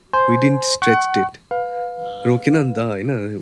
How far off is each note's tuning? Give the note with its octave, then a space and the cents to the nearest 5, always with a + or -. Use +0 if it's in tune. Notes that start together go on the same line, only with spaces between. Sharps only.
C5 +0 G#5 +15 C6 +0
F#5 +30 C#6 -15
B4 +0 F5 +25